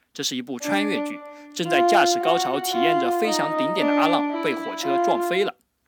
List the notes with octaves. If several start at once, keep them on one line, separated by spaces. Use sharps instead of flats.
D4
F4
F#4
F4
D#4
D4
E4
F4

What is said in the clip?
这是一部穿越剧，正在驾驶高潮、体验着飞翔顶点的阿浪被火车撞飞了。